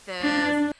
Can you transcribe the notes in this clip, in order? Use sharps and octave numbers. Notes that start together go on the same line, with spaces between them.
D4